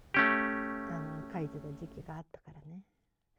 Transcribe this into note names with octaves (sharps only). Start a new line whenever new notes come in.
A3 C#4 G4